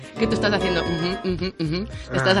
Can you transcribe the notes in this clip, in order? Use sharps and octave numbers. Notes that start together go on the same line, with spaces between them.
A2 D3 F#3 A3 B3
D#3 B3 C#5 G#6
G#3 A#3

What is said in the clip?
que tú estás haciendo, ujú, estás Ah.